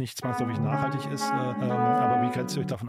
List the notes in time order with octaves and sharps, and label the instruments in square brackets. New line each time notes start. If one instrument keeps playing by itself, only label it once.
[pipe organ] B3 [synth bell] G#4
[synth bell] A3
D3
[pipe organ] C#4 [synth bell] D4
[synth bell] G#4
A3
[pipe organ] C#4 [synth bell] C#5
[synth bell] D4
G#3
[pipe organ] B3 [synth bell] A4
[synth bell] C#5
D4
F#4
F#3
D3